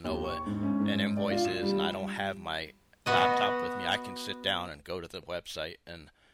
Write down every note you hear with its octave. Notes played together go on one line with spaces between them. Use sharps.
D#2
C#6
G#2
C#4
G#2
D5
F4
E7
G3
B3 F#4 D#5